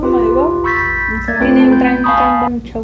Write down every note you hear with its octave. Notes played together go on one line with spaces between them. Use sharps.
F4 G4 B4
B5 C#6 E6 G6 A6 B6
A3 D5 G#6 A6
A3 C4 F4 B4 D7
B5 G6
F5 G#5 A5 B5 C#6 D#6